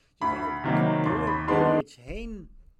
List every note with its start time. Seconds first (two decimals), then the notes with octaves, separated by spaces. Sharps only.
0.22 D2 B5
0.64 C3 D#3 F#3 A#3
1.06 D#2 C6
1.27 B5
1.47 D#3 G#3 B3 D4 C6